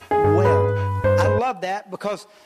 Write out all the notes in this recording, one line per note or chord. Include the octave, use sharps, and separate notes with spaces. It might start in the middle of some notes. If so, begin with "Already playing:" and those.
G#4
G2 G#4
G#2
B4
G2
G#2
G2
G2 C5
C5